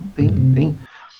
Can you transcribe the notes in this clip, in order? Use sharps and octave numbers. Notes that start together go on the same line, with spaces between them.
A2
G2
C3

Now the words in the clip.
Não tem, não tem